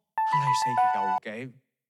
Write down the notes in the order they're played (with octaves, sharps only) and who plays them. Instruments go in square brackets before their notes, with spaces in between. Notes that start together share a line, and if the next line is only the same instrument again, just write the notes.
[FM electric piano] A5
B5
B5
A5
F#5